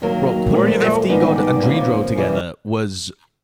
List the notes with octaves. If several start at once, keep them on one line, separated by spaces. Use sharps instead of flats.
D#3 F#3 A#3 A#4
A#2 F3 G#3
G#2 D#3 G3 B3 D#4 B4
D5
F2 C#3 F3 A#3 G#5
C#3 E3 G3